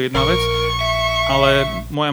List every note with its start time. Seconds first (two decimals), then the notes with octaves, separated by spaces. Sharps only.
0.15 A#1 A#4 C#6
0.81 E5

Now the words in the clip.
je jedna vec. Ale moja